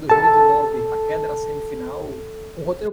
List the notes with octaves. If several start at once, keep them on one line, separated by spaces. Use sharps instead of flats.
A4 A5